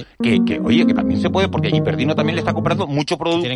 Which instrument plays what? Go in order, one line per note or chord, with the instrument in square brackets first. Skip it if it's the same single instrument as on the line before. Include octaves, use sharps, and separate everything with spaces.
[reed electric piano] A#3
F#3
D#4
A#3
C4
G#3
F#2
F#2
F#3
D#3
D#3
D#3
G#2
A3
A3
G#2
D3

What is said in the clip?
que, que, oye, que también se puede, porque Hiperdino también le está comprando mucho producto